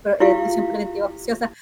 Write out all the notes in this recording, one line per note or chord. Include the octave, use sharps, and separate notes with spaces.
E4 F4 G4 F5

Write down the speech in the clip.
eh, prisión preventiva oficiosa.